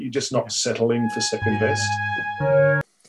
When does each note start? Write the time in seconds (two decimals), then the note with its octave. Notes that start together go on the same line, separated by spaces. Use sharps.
0.90 G#5
1.42 G#2
2.40 D3 A#4 C#5